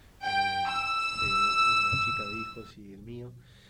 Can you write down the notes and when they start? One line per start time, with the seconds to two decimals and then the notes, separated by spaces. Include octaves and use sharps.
0.24 G5
0.70 E6